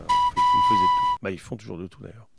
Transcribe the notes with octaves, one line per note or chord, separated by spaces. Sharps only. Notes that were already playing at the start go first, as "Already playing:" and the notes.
B5
B5